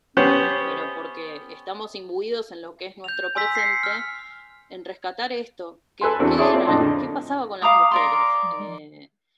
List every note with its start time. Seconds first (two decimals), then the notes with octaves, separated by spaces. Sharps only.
0.17 B3 C#4 G4 C5
3.04 G6 F7
3.35 G#5 C6 E6 B6
3.55 C7 C#7
3.83 F6
6.01 A4 B4 G#5 C6
6.19 E2 C4 D4 F#4 A4
6.37 E4 G#4 C#5 D5 A5 C6
6.53 C4 F4 D5
6.67 F2 A2 D4 D#5 A5 C6
6.81 D3
7.62 F5 A#5 D6 D#6
7.91 A#4 D5 C6